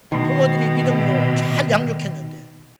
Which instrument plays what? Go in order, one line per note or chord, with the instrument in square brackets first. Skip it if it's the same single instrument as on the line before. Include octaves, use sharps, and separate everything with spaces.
[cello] B2 [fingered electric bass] D#3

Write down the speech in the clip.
부모들이 믿음으로 잘 양육했는데,